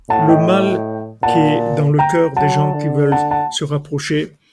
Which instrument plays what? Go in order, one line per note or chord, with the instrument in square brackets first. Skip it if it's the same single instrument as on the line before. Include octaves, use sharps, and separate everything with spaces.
[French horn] A2 [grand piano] F#5 A5
[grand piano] D#5 G5
[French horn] A#2 [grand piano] F#5 A5
[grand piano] G5 A#5
[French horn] F#3 [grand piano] F#5 A5
[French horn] D3
[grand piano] F#5 A5
F#5 A5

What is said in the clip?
le mal qui est dans le cœur des gens qui veulent se rapprocher.